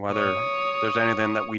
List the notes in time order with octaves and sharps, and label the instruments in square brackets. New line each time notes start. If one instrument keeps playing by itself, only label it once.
[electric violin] C#5 D#6